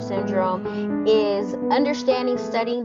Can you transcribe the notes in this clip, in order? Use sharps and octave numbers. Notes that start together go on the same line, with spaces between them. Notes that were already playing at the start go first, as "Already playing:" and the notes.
Already playing: A2 B3
G#3
G#3
G#3
D4
D4
B3
B3
B4
G#4
A3